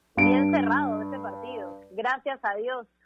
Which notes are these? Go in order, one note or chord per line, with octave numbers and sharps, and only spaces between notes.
G2 D7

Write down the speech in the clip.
bien cerrado ese partido. Gracias a Dios